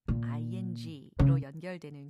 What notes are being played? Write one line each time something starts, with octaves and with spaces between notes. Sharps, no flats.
A#2
C#3